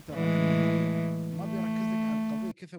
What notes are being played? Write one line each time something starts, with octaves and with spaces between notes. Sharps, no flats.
A2 E3 G#3
A3